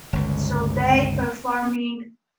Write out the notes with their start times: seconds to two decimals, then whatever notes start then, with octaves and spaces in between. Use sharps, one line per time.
0.13 G1 C#2